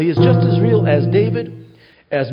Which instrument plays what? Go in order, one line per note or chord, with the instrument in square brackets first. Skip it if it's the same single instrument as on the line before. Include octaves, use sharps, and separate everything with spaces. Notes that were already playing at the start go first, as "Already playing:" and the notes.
[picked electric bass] A#2 E3 F3